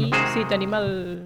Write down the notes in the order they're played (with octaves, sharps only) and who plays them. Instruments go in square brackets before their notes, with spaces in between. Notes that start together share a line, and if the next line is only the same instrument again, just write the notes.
[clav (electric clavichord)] C3 D#3 G#3 F#4 G#4 C5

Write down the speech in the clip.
aquí sí, tenim el